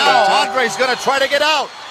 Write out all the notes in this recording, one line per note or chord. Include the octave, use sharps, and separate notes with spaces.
G4 C#5 D#5 F#5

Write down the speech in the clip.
Now. Andre's going to try to get out.